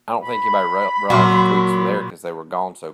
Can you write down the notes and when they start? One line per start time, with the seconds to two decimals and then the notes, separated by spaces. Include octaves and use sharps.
0.21 B5
1.10 A#2 F#3 F#4 C6